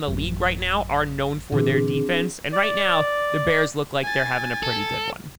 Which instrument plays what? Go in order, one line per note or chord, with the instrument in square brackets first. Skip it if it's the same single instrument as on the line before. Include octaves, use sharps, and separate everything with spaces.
[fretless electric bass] A1 F#2
[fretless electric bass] A#2 D3 E3 [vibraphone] C4 D4 G#4
[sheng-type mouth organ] D5
[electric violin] G#5 A6
[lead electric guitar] A4